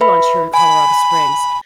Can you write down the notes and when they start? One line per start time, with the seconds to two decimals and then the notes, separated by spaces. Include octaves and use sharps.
0.01 B4 E5 B5
0.54 G#5 B5